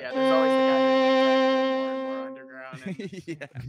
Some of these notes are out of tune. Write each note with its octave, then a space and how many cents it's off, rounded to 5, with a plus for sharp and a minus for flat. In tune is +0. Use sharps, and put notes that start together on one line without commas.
C4 +10